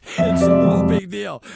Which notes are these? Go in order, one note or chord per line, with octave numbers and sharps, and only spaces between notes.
F2 E5
C3 G#3 D5
F2